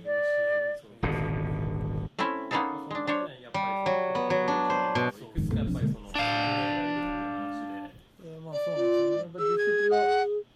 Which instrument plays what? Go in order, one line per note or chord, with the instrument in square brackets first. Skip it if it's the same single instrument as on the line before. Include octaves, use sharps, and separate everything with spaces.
[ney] D5
[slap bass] D#1 G#1 B2 D3
[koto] A3 C4 C#4 E4 E5
A#3 B3 C#4 D#4 G#4 A4
G#3 D4
D4 C5 C#5
[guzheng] G3
F#3
B3
F#3
D4
C5
B2
[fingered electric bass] E1 F2 G#2 D#3
C2 G2 B2 A3
F1 B1 F2 D4
B2 D3 G#3 A#3
[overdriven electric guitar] D4 F5
[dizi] D5
[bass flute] F4
[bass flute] G#4 [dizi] E6
[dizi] G#6
F#5